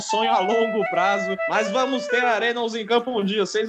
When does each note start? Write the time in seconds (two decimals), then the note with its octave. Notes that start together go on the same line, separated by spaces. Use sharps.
0.08 A5
0.22 G5
0.37 F#5
0.50 E5
0.79 E5
0.86 F#5
0.93 E5
1.37 E5
1.50 C#5
1.65 D5
1.79 C#5
1.94 D5
2.09 B4
2.22 A4
2.37 G4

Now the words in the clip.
sonho a longo prazo, mas vamos ter a Arena 11 em campo um dia, vocês